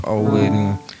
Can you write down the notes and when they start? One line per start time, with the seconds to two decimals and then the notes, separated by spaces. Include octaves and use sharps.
0.18 E2
0.25 C#3
0.33 A2
0.40 D3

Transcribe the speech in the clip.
og, øh,